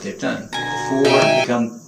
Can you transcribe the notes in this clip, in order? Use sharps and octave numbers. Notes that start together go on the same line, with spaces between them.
B2 D3 F#4 G#5 A#5
B2 D3 D#4 E5 G5 G#5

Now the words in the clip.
they've done. The four become,